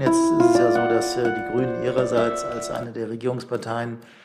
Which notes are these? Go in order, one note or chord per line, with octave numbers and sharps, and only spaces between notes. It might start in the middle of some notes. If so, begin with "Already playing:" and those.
E4
F4
D5
F#5
F#5
C5
D5
E5